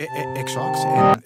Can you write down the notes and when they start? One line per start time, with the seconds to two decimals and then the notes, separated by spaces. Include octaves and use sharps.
0.07 C3 A5
0.51 D#3
0.95 G3 D#5